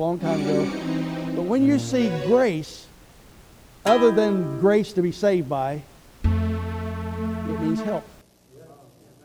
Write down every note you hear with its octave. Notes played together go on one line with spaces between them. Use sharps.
G3 C#4 F#4 D6 C#7
E3 C4 D#4
A#2
F#4 B4 C#5
E4 G4 D#5 G#5
F2 A3